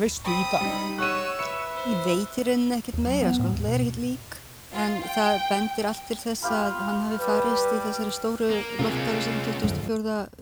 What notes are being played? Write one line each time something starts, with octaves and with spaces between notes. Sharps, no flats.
C4 B5 D#6
G3 D#4
F#4 C#5 E6 F#6 D#7
B4 E5 C#7 E7
C5
D#2
F#3
B3
A2
D#2
B2
F4
G5
F4 G4 F5 B5
G3 B4
A#3
C3 G#3 A#3 C4 F4
F2 G#2 D3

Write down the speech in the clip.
veistu í dag? Ég veit í rauninni ekkert meira, sko, hann er ekkert lík. En það bendir allt til þess að hann hafi farist í þessari stóru loftárasan 24.